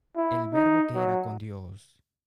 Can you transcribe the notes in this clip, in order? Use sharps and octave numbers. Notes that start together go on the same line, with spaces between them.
E4
D#4
F#3